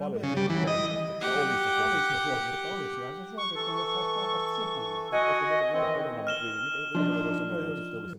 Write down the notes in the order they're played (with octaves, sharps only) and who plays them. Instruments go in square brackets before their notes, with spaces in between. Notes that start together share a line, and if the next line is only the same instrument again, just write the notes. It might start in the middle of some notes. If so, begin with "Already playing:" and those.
[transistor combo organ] C#3
G3
E3
D#5
[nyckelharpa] G4 F#5
[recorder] C#6
[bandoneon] E3 A4 [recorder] C#6
[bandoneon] F#4 F#5 G#5 [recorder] D#5
[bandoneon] D#3 E3 C4
[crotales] F6 E7 G7
[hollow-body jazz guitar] F3 D4 D#4